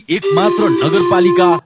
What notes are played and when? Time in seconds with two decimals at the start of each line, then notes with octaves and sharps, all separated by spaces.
0.23 G4
0.41 F4
0.59 E4
0.77 G4
0.94 F4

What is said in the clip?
एक मात्र नगरपालिका